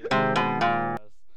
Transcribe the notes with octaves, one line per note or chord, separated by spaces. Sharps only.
C3 D#3 G#3 C4
B2
A#2